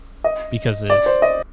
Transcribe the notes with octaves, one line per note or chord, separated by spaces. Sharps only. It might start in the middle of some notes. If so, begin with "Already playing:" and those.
D#5
D5
C5
D#5